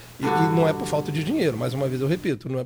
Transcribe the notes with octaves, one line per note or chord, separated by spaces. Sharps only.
G2 D3 F#4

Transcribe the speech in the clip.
E, e, não é por falta de dinheiro, mais uma vez eu repito, não é